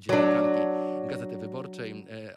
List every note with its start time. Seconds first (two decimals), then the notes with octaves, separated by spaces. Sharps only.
0.09 F#3 D4